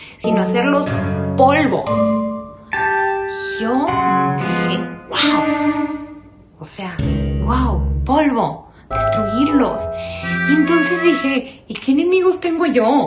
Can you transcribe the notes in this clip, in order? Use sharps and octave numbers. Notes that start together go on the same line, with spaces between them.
F#3 A4 D#5
F#2 C#3
A3 D5 C6
G4 A5
C#3 F#3 F#5 C6
F3 G#3 B3
D4 D#4
C#2 D#3
G#1 E5 G5
G#4 B4 D#6
F2
F3 C4 G4
C#5
E5